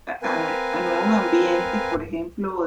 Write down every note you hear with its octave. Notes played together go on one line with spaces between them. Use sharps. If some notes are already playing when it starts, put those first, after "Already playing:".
C4 A#4 B4 F5 G#5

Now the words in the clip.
a, nuevos ambientes, por ejemplo,